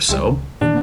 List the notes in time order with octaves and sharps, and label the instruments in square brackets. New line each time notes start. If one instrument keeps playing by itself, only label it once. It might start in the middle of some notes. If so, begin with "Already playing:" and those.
[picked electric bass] C#2 [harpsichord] G3 G#3 E4
[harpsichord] D#2 [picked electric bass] A#2 D#3 E3 [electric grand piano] D4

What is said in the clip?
so. It's